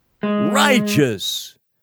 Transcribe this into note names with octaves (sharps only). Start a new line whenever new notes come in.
G#3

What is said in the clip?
righteous